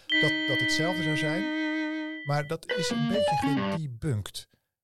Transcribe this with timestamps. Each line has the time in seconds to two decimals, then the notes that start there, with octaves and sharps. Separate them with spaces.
0.10 D#4 B6 G7
2.71 B4
2.91 A#3
3.14 D5
3.28 G#5
3.43 C#4
3.57 G2